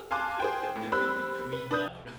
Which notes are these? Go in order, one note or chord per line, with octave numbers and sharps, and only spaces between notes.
F5 G#5 A5 C6 D6 F#6
G#4 C5 G5
A2
G3 C4 B5 E6 F#6
B4
D4 B4 D#6 G6